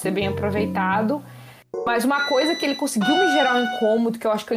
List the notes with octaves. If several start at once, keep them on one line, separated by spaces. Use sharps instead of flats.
E3 D#4 D5
F#2 C#3 G4 A#4 B5 A6
F#3 C#4 D#4 C5
B2
F#4 A4 A#4 C#5 F#5 C6
B6
F#5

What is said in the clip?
ser bem aproveitado. Mas uma coisa que ele conseguiu me gerar um incômodo, que eu acho que é